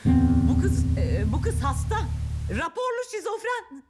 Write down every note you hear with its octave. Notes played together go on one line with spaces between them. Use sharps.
D1 E2 B3 C4